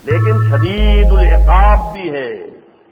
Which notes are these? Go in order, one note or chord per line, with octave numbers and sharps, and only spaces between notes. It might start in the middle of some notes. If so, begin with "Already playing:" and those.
A2
G#1